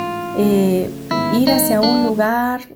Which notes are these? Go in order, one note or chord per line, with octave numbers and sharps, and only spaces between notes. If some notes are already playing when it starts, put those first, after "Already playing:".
Already playing: A1 G#2 E3 A3 C#4 F4
C#3 F3 A3
A1 G#2 D#3 G#3 B3 E4
D#4
D3 F#3 A3 D4